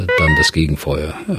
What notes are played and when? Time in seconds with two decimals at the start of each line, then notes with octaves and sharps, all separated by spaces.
0.09 B4
0.18 C#6
0.27 A#5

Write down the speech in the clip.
dann das Gegenfeuer